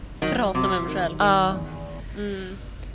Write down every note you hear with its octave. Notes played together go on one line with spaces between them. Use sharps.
D#3 F#3
C3 F#3
D#3
D#3
E2